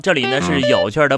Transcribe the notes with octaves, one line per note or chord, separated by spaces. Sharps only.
G4
F2
D5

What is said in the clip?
这里呢是有趣的。